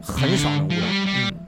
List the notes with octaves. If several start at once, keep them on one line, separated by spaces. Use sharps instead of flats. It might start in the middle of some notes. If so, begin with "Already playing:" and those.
C3
D3
F3
A3
G3
G3